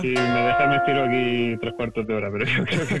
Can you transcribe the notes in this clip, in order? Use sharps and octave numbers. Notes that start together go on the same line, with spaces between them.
F4 A#4 C#5 F5